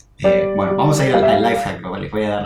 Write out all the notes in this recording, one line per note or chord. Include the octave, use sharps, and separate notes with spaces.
G3 D5
G3
G3 F5
E5
F5